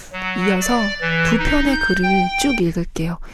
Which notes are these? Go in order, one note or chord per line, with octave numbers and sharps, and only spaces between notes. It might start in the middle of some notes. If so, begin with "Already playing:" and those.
F#3
D5
E3
D#4
G6
G5